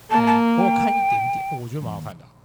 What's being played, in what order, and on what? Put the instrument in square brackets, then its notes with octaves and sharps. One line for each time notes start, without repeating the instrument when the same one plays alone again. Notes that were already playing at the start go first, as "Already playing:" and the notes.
[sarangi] A#3 [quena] A5
[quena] A5
G5